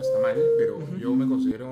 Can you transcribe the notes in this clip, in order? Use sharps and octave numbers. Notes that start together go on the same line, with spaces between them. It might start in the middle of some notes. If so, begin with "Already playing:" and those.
C5
A#4
C4